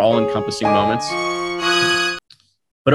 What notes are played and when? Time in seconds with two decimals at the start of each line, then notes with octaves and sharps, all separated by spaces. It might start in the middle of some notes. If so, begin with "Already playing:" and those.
0.11 G#4 C#5
0.63 D3 D#5 G#5 D6
1.10 F3 C#6
1.62 F3 C#6 D#6 F#6 G#6